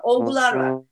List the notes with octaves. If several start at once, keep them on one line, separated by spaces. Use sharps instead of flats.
A#2
C3